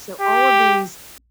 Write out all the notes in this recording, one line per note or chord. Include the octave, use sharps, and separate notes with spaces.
G4